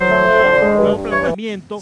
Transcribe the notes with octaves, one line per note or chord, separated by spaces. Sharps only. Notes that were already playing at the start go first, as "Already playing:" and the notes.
Already playing: F#3 C5
A3
F2
D3
G#3
G2
G2
E3 C#5